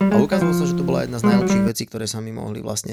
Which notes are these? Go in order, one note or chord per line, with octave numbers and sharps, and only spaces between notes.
G3
G#3
G3
F3
G#3
G3
F#3
G3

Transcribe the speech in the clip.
A ukázalo sa, že to bola jedna z najlepších vecí, ktoré sa mi mohli vlastne